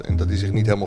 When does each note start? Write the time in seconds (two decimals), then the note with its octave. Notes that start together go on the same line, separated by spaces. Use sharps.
0.09 E2
0.23 F2
0.38 G2
0.54 A2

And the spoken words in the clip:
en dat hij zich niet helemaal